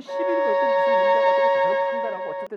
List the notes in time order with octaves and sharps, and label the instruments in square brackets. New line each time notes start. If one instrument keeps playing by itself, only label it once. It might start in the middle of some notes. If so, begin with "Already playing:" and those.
[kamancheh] C#5 A#5